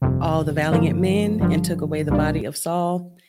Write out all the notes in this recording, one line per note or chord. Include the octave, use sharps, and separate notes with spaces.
G1 F2 C3
G2 D3 F3 A#3
G1 G2 D3 F3
C2 B2 G3 A#3 D4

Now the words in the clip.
all the valiant men, and took away the body of Saul